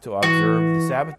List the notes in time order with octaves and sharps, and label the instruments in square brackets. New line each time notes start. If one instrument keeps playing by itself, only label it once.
[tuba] E3 [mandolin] F#4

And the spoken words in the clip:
to observe the Sabbath